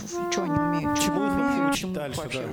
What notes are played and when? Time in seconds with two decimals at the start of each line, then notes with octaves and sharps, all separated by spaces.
0.10 F4
0.46 D4
0.82 D4
1.19 C#4